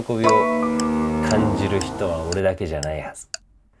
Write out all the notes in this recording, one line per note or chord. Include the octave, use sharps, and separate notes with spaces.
D#2 B4 E5 C#6
D6
C2 G#2